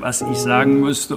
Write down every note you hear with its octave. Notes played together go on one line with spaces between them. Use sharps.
B2 G#4
G#3